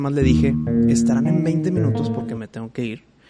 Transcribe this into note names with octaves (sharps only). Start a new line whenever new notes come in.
D#2
A#2
D#3
A2
A#3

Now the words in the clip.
más le dije, estarán en 20 minutos porque me tengo que ir.